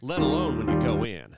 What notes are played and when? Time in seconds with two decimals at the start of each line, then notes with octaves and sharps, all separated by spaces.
0.17 D#2 D#3 G3 F4
0.67 D#2 D#3 G3 F4